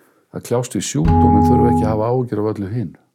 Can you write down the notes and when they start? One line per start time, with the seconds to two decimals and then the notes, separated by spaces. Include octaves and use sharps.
1.05 F2 D#3 B3 G#4 G#5